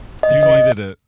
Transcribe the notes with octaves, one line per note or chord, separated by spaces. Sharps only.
D#5
D#5